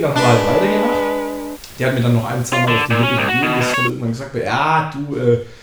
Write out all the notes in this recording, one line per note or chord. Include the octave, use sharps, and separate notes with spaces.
G#3 D4 B4
F4
D3
A#2
C#4
C2
F#4
B2
B2
C#5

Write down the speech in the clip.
Dann haben wir halt weitergemacht. Der hat mir dann noch ein, zwei Mal auf die Lippe gegeben, bis ich dann irgendwann gesagt habe, ja, du äh,